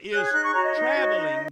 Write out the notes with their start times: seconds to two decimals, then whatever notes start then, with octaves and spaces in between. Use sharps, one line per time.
0.11 G#4 C#5 F#6
0.24 G#6
0.32 D#4 F#6
0.43 C#6
0.53 F#4 C#5 A#5
0.64 D#5
0.74 D#4
0.94 F#4 C#5
1.15 D#4